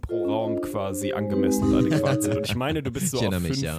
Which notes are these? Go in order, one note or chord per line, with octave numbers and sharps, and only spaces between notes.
F4 A4 C5 D#5
C#4
F4 A4 C5 D#5
D4
G4 C5
D4
G4 C5
G#3
C4 D#4 G4 B4
G#3
C4 D#4 G4 B4
D#4
G#4 C#5
D#4
G#4 C#5